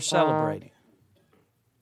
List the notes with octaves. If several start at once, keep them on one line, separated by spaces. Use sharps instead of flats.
D#3